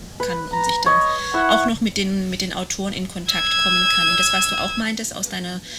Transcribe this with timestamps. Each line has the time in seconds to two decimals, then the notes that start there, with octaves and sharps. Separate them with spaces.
0.20 B4
0.52 A#5
0.86 C#5 D#5
1.34 E4 E5 F#5
3.32 E6 G#6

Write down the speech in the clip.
kann und sich da auch noch mit den, mit den Autoren in Kontakt kommen kann. Und das, was du auch meintest aus deiner